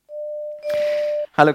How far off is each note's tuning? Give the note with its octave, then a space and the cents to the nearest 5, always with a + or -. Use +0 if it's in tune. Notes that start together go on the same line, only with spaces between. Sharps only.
D5 +30
D5 +20